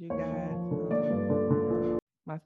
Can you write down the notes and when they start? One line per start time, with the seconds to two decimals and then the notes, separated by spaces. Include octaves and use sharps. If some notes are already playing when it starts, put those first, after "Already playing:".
0.10 D#2 C#5
0.31 F3
0.51 F3
0.71 D3
0.90 A#3 D5
1.10 G2
1.30 D3
1.50 D3
1.70 A#1